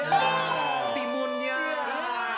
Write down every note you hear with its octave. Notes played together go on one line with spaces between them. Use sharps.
G5
C5 A5
C6
C5 B5
D5